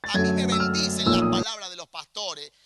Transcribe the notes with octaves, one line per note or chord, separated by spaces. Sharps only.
A6
F#2 D3 F#3 A3 G#6
E6
F6
B1 A#2 F3 A#3 E6
D#6